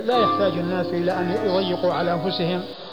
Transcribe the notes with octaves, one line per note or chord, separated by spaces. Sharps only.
G#2 C#3 C4 F4 C5 D5 D6
G#2 C#3 F#3 D#5 F#5 A5
E4 E5 D#6
A4 B4 D#5 F#5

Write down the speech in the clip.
لا يحتاج الناس إلى أن يضيقوا على أنفسهم